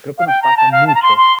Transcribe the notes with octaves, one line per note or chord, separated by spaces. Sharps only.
F5
G5
A#5
A5
F5
A5
A#5
C6
C6